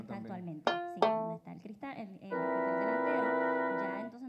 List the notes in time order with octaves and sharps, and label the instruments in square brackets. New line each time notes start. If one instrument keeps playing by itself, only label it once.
[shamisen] F4
A3
[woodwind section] A#2 E3 C4 A#4 B4 E5